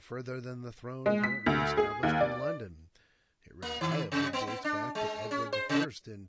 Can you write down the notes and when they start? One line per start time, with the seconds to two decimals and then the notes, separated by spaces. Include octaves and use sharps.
1.06 G#3
1.24 B6
1.46 D2
1.77 G#4
2.03 D#2
2.20 D5
3.62 A#3
3.81 D#3
4.12 C3
4.33 B3
4.47 B3
4.64 D4
4.95 G#3
5.31 C#4
5.53 C5
5.69 C3